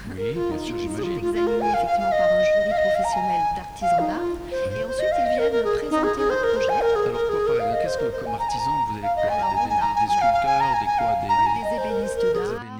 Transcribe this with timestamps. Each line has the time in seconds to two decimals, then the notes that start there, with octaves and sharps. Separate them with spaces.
0.17 A#4
0.34 F4
0.51 D#4
0.69 F4
0.87 D#4
0.98 G#4
1.03 F4
1.21 F4
1.34 F4
1.47 A#4
1.61 G#5
1.74 F5
1.86 F5
1.99 F5
2.12 D#5
2.71 F5
2.77 D#5
2.95 F5
3.04 A#5
3.13 G#5
3.82 F5
3.99 D#4
4.17 F4
4.51 C5
4.69 C5
4.87 C5
4.99 D#5
5.12 F5
5.25 D#5
5.38 A#4
5.51 A#4
5.64 G#4
5.91 D#4
6.04 G#4
6.17 G#4
6.30 C5
6.43 A#4
6.56 C5
6.69 G#5
6.81 A#4
6.95 G#4
7.13 A#4
7.29 G#4
7.47 A#4
7.60 F5
7.73 D#5
7.86 C5
7.99 A#4
8.12 C5
8.26 G#5
8.39 A#5
8.49 G#5
8.59 A#5
9.03 F5
9.16 D#5
9.29 G#5
9.43 A#5
9.56 G#5
9.69 G#5
9.82 A#5
9.95 G#5
10.08 G#5
10.22 F5
10.34 F5
10.46 G#5
10.61 A#5
10.73 G#5
10.86 G#5
10.99 F5
11.29 A#5
11.46 G#5
11.64 D#5
11.78 C5
11.90 A#4
12.03 C5
12.16 A#4
12.34 G#4